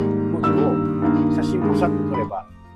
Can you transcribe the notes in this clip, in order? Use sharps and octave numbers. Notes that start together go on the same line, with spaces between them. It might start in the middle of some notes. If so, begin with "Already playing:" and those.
Already playing: G#2 D#3 G3 A#3
G2 D#3 G3 A#3 E6
G2 D#3 A#3
G2 D#3 G#3
B5